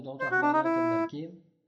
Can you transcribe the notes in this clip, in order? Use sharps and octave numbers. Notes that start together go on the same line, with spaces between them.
C5
F#4
D4
D#4
E4